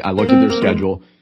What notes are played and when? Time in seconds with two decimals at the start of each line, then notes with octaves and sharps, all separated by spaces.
0.18 A#3
0.29 C4
0.50 A#3
0.62 G#3